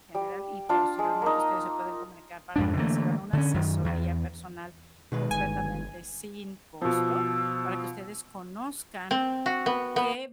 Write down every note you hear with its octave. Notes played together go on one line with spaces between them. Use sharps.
G3
D4 F4
G#3
A#3 D#4
F2 G#2 D4
D3 E3 A3 A#3
D3 C#4
F#2 D#3
E2
B2 D#3 G#3 B4
G1 G#5
B2 F3 E6
C4
F#4
B3
B3